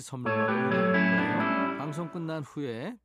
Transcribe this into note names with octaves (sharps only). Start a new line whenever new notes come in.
A2 A4 C#5
A2 G4 B4
F#3 A4 C#5
A2 C#4 E4
A2 B3 D4
G3 C#4 E4